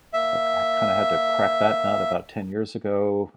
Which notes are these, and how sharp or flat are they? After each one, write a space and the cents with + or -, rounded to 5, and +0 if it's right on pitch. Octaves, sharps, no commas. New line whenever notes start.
A#3 +0 E5 +0